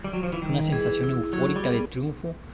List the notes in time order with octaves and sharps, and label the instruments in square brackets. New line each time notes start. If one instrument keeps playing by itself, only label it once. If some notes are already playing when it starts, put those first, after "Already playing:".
[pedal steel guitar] G3
F#3
F3
E3
[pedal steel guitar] D#3 [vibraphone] G3
[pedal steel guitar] E3 [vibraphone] G#4
[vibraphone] E4
[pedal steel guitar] F#3 [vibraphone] G#4
[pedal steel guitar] G3
[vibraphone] B3